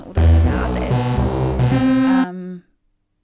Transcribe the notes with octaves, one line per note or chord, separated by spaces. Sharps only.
E2
B1
B2
C2
B2
C4